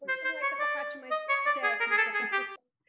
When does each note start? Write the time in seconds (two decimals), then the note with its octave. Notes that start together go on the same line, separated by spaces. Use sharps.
0.08 C5
0.24 C5
0.43 C#5
0.60 D5
1.11 D#5
1.29 C#5
1.46 D5
1.63 G#4
1.80 A#4
1.91 G#4
1.97 A4
2.14 G#4
2.33 G4